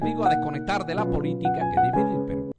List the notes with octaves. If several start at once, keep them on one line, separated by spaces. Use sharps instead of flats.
B2 A#3 D#4 A#4 G#5
F#5
B2 F#3 C#4 F4 B4
F#5
G#5
F#5
C#3 G#3 C#4 G#4 B4 G#5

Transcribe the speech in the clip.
digo, a desconectar de la política, que es difícil, pero